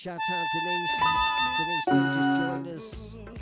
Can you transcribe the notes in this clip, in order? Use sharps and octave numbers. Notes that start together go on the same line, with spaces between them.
A5
B5 D#6
C#3 F#4 F#6